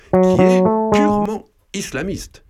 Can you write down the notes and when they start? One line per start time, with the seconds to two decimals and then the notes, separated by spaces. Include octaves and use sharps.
0.13 F#3
0.39 F#3
0.65 A3
0.92 G#3